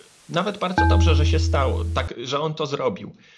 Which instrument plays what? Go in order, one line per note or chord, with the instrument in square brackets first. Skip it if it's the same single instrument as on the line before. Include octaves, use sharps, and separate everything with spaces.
[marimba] E2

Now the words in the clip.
nawet bardzo dobrze, że się stało, tak, że on to zrobił,